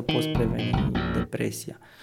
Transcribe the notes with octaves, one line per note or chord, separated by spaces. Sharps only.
D#3
F1
G#2
G1 C#2
A#1 F#2